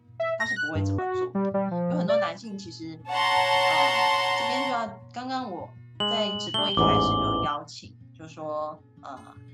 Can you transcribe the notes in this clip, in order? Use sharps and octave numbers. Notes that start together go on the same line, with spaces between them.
E5
A#6
F#6
G2
F#4
G3
G3
F3
D5
C#5 F#5 A5 A#5 C6
G#3 F#7
A3 D4 G7
A1 E2 G#2 D6